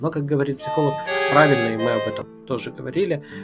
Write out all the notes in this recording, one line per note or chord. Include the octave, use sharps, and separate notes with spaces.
D#5 A5
G4 G#4 C#5 F#5
C5 D#5